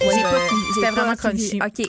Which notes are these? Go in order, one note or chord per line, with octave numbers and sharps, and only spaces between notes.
C5
A5
D#6
C6
D6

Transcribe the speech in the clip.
Ouais, J'ai je- pas suivi- C'était vraiment crunchy.